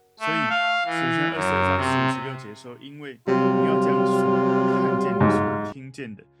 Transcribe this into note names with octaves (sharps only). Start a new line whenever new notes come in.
A3
F5
E3
F#2
C3
C3 F#3 G3 F4
G#2